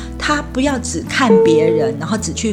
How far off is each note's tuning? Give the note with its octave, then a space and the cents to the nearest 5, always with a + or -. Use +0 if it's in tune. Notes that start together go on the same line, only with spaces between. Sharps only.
A4 +45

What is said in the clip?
他不要只看别人，然后只去。